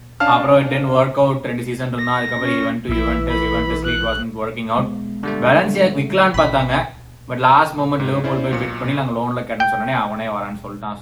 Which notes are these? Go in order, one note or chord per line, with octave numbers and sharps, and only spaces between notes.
C#4 D4 F5 A5 F6
A#6
C#4
A#1 E3 E4 E5 E6
B5
F#6
G#3 B3
D3 G3 A3
A1 B2 C#4 B5 B6
G#2
C#4 E4 C5 D5
B1 A#2 C#7
G5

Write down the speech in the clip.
அப்புறம் டென் ஒர்க் அவுட் ரெண்டு சீசன் இருந்தான் அதுக்கப்புறம் ஈவென்ட் டு யுவென்டஸ் யுவென்டஸ்ல இட் வாஸ் ஒர்க்கிங் அவுட் வெலன்சியாக்கு விக்கலான்னு பார்த்தாங்க. பட் லாஸ்ட் மூமெண்ட் லிவர்பூல் போய் பிட் பண்ணி நாங்கள் லோனில் கேட்டோம்னு சொன்னோடனே அவனே வரான்னு சொல்லிட்டான்.